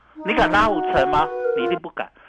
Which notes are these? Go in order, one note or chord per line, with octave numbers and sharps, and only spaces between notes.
D#4
F#4
B4
A#4
F4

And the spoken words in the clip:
你敢拉五成吗？你一定不敢。